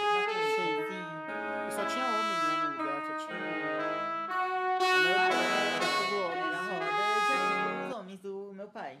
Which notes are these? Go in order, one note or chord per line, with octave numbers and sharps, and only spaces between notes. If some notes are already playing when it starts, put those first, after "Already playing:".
Already playing: G#4
A4
D#4
A2 G#3 C#4
E4
D#4
G#2 D#3 G#3 D#4
E4
F#4
F#4
D#3 G#3 B3 E4
F#4
F#4
G#4
D#3 F#3 C#4